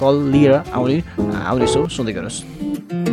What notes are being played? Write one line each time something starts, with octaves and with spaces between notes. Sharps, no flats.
A2 E3 C#4
F#4
A2 E3 G#4
G#2 E3 G#4
E2 B2 A4